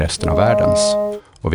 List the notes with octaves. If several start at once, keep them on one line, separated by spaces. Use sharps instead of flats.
G#3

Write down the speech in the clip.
resten av världens. Och